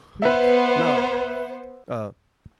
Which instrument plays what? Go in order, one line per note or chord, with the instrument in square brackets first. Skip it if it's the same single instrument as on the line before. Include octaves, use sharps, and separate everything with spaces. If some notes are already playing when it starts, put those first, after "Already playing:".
[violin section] B3 C5 [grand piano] B4 E5